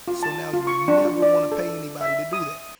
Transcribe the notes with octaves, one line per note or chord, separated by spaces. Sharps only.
F4
A5
F4
C#6
D4
F4
D5
A4
E5
D#6